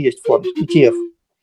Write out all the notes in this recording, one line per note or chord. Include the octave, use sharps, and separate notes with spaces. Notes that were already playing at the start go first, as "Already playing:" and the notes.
A#4
G#4
F#4
D#4
F4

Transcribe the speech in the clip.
есть фонд, ETF,